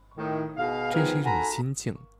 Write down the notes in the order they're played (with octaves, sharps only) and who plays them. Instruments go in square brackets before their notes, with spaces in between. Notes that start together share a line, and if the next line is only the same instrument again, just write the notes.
[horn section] A2 D#3
B2 G#4 F5
D#3 F3 B3 G#4 A#4
F#4 A4 G#5 A#5 B5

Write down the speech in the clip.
这是一种心境，